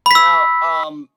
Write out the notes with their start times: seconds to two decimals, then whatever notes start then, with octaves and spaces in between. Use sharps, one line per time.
0.06 B5
0.11 B6
0.15 E6